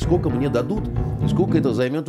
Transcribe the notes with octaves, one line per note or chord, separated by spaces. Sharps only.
G#1 C#2
B2 D3
A#1
G#1 D2 B2
A#2 D3 G#3 A3
E3 G#3 C4